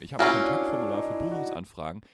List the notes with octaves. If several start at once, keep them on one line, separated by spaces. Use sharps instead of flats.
F#3 A#3 C#4 E4 F4
D4
D4
D#4
E4
F#4